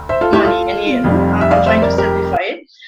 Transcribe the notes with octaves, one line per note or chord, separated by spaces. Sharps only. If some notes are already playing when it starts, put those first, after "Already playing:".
Already playing: D2
C5 E5
F4 A4
E4 G4
F4 A4
F1 F2 C3 G3
E5
D5 F5
C5 E5
A#4 D5
G4 A#4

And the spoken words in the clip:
موني يعني ام تراين تو سيمبليفاي